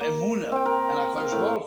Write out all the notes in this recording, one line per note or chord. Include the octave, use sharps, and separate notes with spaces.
A#3
C4 G5
A#4
A#4 F5
A2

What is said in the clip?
Emunah and HaKadosh Baruch